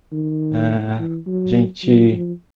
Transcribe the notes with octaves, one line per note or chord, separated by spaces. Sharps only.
D#3
E3
F#3
F#3
F3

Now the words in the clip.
é, a gente